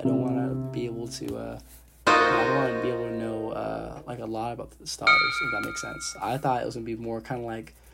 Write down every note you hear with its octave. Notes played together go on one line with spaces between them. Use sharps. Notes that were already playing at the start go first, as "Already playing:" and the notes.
C3
D#4 F4 F#4 A#4 C5 D#5
D#6 F6 C#7 D7